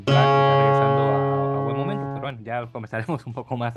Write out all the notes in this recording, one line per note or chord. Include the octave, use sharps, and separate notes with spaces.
C#3 C#4